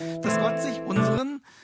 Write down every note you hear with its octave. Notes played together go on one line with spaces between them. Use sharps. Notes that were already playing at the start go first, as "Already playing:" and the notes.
Already playing: E3
E3 A3 C4
C3 A3 D4